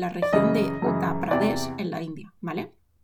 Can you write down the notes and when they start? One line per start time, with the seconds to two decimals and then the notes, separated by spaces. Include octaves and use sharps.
0.22 D5
0.33 F#2 C#3 E3 D#5
0.82 F#2 C#3 E3
1.31 E2 C3 E3 D5